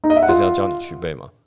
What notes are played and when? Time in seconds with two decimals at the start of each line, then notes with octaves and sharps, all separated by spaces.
0.04 D#4
0.10 D#5
0.16 E5
0.23 F#5
0.29 F4